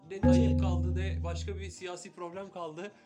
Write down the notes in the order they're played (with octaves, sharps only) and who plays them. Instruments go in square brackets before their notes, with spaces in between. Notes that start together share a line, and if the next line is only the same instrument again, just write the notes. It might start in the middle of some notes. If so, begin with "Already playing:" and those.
[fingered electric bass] E2 D3 [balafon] B3 C5